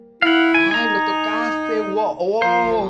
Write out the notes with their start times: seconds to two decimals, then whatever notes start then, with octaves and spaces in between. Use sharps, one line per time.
0.22 E4 F5 F#5
0.54 G#5
0.71 D#4 G#5 A#5
2.42 F3 C5